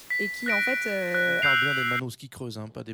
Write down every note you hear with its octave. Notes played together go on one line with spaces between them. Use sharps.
B6
F#6 A#6 D7
F#6
E6 F#6 G6 C7 F7